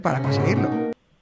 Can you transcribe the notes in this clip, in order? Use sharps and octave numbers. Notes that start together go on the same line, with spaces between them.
C3 C#4
G#2 C#3
B2
C3 C#4
B2 D#4
A#3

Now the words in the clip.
Para conseguirlo.